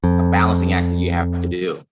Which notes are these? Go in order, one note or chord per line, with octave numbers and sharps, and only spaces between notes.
F2